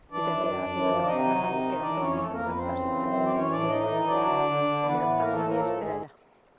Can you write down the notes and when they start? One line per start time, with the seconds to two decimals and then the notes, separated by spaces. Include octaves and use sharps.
0.11 E3 D4 D5
0.30 F#2
0.49 F#2
0.68 F#2
0.87 F3
1.02 D5
1.05 C3 D#4 D#5
1.24 F#3
1.43 C3
1.62 D#3
1.81 E3 D4 D5
2.00 F2 C#4 C#5
2.19 F2 A3 A4
2.31 A#3 A#4
2.38 F2
2.44 B3 B4
2.56 C#3 C4 C5
2.75 E3
2.94 F#2
3.13 E3
3.25 D5
3.32 E3 C#4 C#5
3.51 A2 D4 D5
3.69 E3 D#4 D#5
3.88 E3
4.07 F#3 D4 D5
4.26 D3
4.45 D3
4.63 D3
4.83 E3 B3 B4
5.02 A2
5.20 E3 A#3 A#4
5.33 A3 A4
5.39 A2
5.46 A#3 A#4
5.58 F3 A3 A4
5.77 G#2 G#3 G#4